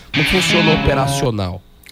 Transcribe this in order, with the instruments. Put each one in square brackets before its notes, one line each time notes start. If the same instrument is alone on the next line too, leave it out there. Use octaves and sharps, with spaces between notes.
[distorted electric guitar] C#3
D3
E3
[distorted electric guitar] F#3 [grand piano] G#3
[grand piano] C#3
C#3
C#3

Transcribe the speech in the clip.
Como funciona o operacional?